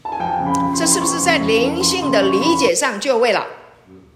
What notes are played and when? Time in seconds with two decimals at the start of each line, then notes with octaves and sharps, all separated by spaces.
0.05 A5
0.12 G#5
0.20 F2 G5
0.40 C#3
0.46 B5
0.60 F2
0.73 C6
0.80 E3
0.92 C6
1.01 F2 C#6
1.21 C#3
1.41 F2
1.61 E3
1.81 F2 C6
2.02 C#3 C6
2.22 F2 C#6
2.41 E3 B5